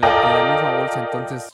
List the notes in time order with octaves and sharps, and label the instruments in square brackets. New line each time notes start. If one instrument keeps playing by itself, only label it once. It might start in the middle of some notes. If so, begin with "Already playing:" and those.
[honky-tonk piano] F4 A4 A#4 D5 D#5 G5